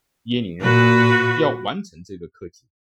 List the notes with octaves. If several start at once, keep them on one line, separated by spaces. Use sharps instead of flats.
A#2 F#4 B4